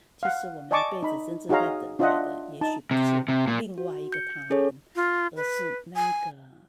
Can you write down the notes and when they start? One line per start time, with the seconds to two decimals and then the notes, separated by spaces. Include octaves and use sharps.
0.23 F5 F#5
0.71 D5 D#5 G#5 A5 C#6 D6
1.03 D#4 B5
1.49 D#4 F#4 G#4 C#5 F5 A#5
1.99 D4 F4 C#5 D#5 E5 F#5
2.61 D#4 A5
2.91 C3
3.28 C3
3.47 A#2
3.78 F#4
4.12 G6 C#7
4.50 C#4 G#4 A4 C#5
4.96 F4
5.36 B4
5.96 G#5